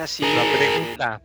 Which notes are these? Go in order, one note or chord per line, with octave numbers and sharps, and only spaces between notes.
G#4 A#4